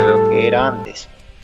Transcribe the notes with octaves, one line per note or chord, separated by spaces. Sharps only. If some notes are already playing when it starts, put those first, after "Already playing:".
Already playing: A2 G3 A4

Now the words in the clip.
lo que era antes.